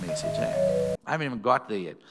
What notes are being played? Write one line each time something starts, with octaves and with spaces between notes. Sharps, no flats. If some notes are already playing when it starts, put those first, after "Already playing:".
Already playing: D#3
D#5
G#2 E5
D#5
F#3 C#5
B4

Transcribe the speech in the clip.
message, eh? I haven't even got there yet.